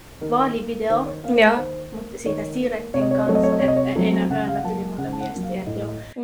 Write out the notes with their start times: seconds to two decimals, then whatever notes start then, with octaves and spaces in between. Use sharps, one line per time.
0.21 D#3 A#4
0.55 A#3
0.90 D#3 C5
1.06 C#5
1.24 A#3 F5
1.36 C5
1.41 A#4
1.57 D#3 C5
1.92 A#3
2.26 D#3 C#5
2.59 A#3
2.94 C3 C#5
3.02 D#5
3.11 C#5
3.19 D#5
3.27 F#3 A3 C4 C#5
3.35 D#5
3.43 C#5
3.52 D#5
3.60 C3 C#5
3.68 D#5
3.76 C#5
3.95 F#3 A3 C4
4.30 C#3 F#5
4.48 F5
4.56 F#5
4.64 F#3 A#3 A5
4.98 C#3 F#5
5.13 A5
5.21 F#5
5.32 F#3 A#3
5.43 F5
5.66 A2 D#5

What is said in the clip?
vaalivideo, Joo. mutta siitä siirrettiin kanssa. Et äh, eilen yöllä tuli mulle viesti, että joo, Mm.